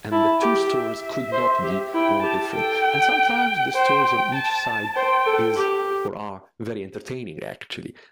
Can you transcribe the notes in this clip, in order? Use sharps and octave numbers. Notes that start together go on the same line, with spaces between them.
E4 A5
G4 G5
E5
C5
G4
E4 G5
G4 A5
A4 G5
C5 G5
G5
A5
C5 G5
A4
G4